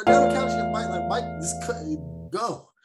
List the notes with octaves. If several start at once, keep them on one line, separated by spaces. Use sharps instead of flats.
E2 A3 F4 F5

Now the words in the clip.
That'll count shit. Mike like Mike just couldn't go.